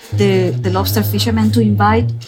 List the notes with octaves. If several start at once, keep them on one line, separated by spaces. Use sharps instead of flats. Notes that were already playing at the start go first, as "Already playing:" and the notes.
G#2
B2
A#2
B2
G#2
F#2
G#2
G#2
G#2
F#2
G#2
G#2
A#2
G#2
F#2
A#2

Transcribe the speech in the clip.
the, the lobster fishermen to invite